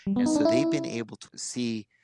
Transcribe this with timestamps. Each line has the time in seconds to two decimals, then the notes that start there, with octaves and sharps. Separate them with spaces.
0.07 G3
0.16 B3
0.26 D#4
0.36 D4
0.45 E4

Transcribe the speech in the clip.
And so they've been able to see